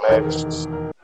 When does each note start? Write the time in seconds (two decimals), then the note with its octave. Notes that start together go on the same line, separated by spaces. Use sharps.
0.08 E1 D#2 D#3 A#4
0.72 A#4